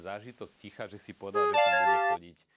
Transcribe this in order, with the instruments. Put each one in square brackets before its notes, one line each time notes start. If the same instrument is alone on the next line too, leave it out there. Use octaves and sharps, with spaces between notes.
[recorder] G#4
[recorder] D5 [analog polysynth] F5 A5
[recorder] C#5
G4